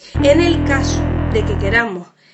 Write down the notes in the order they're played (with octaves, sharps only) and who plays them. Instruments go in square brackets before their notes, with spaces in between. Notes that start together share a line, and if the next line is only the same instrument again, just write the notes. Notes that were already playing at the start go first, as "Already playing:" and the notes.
[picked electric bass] E1 D4